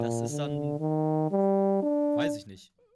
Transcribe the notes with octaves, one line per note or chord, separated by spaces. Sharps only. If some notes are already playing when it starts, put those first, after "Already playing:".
Already playing: A#2
D3
D#3
G3
D4